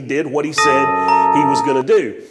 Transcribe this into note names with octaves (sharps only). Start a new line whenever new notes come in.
F#2 A4 D#6 A#6 D#7
A#5